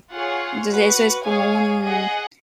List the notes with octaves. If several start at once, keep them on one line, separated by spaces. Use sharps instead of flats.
F4 G#4 C#5 F#5
F#4 B4 F#5
G#4 C#5 F5 G#5
G#4 D#5 F#5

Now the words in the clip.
Entonces, eso es como un,